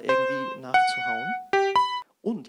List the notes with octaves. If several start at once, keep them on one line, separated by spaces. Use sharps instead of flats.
C5
F#5
G4
B5